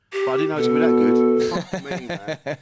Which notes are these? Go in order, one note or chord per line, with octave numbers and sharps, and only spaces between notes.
G4
B2 A4